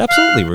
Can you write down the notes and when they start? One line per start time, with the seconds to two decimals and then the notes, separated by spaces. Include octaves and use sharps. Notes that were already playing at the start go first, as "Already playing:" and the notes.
0.09 F5
0.12 F#6
0.16 F6